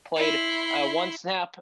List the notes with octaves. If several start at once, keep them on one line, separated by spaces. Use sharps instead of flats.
E4 C6